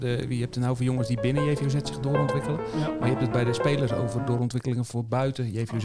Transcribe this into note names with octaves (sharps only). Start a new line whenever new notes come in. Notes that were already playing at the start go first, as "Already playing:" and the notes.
D#3
F#3
D#2
A3 C#5
C#5
C3
C5
A3
D2
C#5
A2 C5
C5
A#3 B4
A4
A#3 D#4
D#4
A2 E4
E4
F#3 F4
A#4
F#3 C5
C#5
C#3 D5
C#3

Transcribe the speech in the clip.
De, je hebt het nou jongens die binnen JVOZ zich doorontwikkelen. Ja. Maar je hebt het bij de spelers over doorontwikkelingen voor buiten JVOZ.